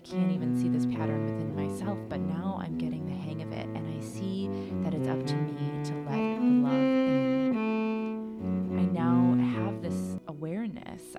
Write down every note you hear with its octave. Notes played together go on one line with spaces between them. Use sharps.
F#3
B2
A2
G2
A2
F#2
F#2
E2
F#2
A2
A2
G2
F#2
C3
D3
D3
A3
B3
C4
A3
F#2
F#2
B2
A2
F#2